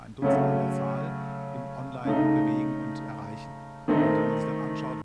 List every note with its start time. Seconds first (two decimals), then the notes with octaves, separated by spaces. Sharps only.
0.22 C#3 F#3 A3 C#4
2.05 C#3 A3 D#4
3.88 D#3 A3 C4 D#4